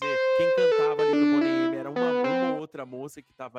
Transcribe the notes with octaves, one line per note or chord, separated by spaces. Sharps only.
C5
B4
A4
A4
D4
E4
B3
C4